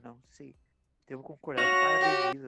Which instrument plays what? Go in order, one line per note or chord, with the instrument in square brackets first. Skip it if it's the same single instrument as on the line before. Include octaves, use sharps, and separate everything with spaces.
[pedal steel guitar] F#4 C#5 F5 [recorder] A#6
[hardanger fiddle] G4